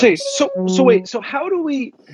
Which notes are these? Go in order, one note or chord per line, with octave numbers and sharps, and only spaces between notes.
C#5
F#3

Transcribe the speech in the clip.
Say, so so wait, so how do we